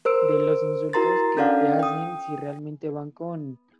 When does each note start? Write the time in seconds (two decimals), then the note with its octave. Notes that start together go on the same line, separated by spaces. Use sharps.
0.05 A#4 C5 E6 D7
0.93 E4 F#4 A#4 A#5 C6 A6
1.37 C#4 D4 A4 D5 F5 F#5
1.79 G5 D#6